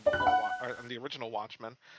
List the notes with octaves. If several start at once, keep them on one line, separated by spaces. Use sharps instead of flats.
D5
F#6
B5
F#5